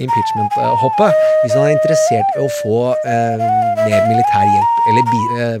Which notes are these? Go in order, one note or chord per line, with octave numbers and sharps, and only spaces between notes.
A#5
A5
G#5
G#5
A#5
A5
G#5
D#5
D#5
F5
G5
D5
D#5
F5
F5
F#5
F5
E5
E5
F5
F#5
G#5
A#5
A#5
B5